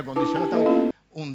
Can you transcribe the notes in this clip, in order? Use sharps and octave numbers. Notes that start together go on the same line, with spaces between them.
D4 E4 B4 A5 D6
G4 G#5
A#3 E4 A4 B4 D#5 E5
B3 C#4 F4 F5